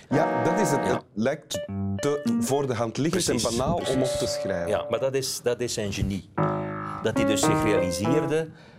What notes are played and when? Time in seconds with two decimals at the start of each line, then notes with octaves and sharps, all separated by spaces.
0.12 E3 F#3 A#3 D#4
1.54 D5
1.68 G2
1.99 D5
2.26 A#3
2.48 G#4
3.81 D3 C#4
6.38 G#1
7.16 C#4
7.43 D#3
7.77 C5
8.05 E3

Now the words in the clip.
ja, dat is het. Ja. Het lijkt te voor de hand liggend en Precies, banaal om op te schrijven. Ja, maar dat is, dat is zijn genie. Dat hij dus zich realiseerde,